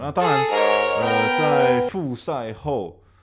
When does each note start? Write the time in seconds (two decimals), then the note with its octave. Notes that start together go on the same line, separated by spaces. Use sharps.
0.20 G#4 A4
0.51 G#2 A#4 C#5
1.02 B3 A#4 G5